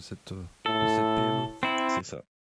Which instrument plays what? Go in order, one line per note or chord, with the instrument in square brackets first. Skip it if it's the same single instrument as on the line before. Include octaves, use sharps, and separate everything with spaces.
[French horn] A2 [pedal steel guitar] A4
[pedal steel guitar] C4 E4